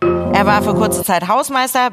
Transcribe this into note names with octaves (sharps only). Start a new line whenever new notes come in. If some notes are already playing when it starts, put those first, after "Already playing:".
F2 F4
G1
C3
F3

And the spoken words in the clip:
Er war für kurze Zeit Hausmeister.